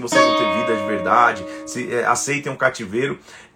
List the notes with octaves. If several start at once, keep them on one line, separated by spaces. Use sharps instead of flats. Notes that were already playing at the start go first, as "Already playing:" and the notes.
D#4 C#5